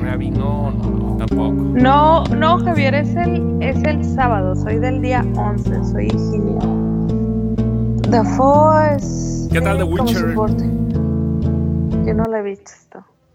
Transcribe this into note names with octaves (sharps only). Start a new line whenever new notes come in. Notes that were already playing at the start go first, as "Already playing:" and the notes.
Already playing: A1 G2 E3
A#1 A2 G3
A#1 A2 G3
C#2 C#3 G3 C#4
C#2 C#3 G3 C#4
A1 A2 G3 A#3
A1 A2 G3 A#3
F2 E3 A#3
F2 E3 A#3
G1 G2 D3
G1 G2 D3
A#1 A#2 G3
A#1 A#2 G3
A1 A2 E3 A3
A1 A2 E3 A3
A#1 A#2 A3
A#1 A#2 A3
A1 A2 G3 C#4
A1 A2 G3 C#4
E1 E2 E3
E1 E2 E3
A#1 A2 E3 A#3
A#1 A2 E3 A#3
E2 C#3 E3 A3
E2 C#3 E3 A3
G1 F2 E3 A3